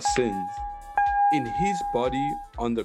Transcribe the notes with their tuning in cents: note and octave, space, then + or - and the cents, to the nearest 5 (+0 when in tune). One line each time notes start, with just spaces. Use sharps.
G#5 -25
G#5 -40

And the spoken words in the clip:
sins in his body on the